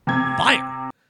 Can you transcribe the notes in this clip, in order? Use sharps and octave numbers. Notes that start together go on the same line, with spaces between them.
C3 G#6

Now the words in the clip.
fire.